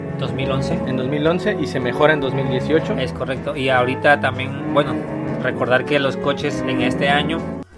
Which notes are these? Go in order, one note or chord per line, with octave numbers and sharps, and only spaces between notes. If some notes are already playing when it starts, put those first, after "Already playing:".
Already playing: F#2 C#3 E3 A3
D#2 C#3 F#3 C#4
A2 E3 A3 C4 D#4
F#2 E3 A3 C4 F#4
C#3 F#3 C#4 F#4 A4
E2 C#3 G#3 C#4
E2 C3 E3
E2 D#3 G#3
G#2 E3 G#3 D#4 A4
G#2 E3 G#3
D#3 F#3 A3
D#2 C#3 E3 G#3 D#4
A2 F#3 C4 F#4 A4
A2 F#3 C#4 G#4
C3 E3 C4 D#4
E2 C3 F#3 A3 C#4